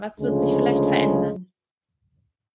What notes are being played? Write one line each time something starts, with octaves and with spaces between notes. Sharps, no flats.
D2 C#3 F3 G#3